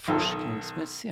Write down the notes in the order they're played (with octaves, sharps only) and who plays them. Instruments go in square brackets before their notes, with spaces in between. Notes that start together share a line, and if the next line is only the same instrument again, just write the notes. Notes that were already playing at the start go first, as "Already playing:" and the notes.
[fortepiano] B1 D#3 A4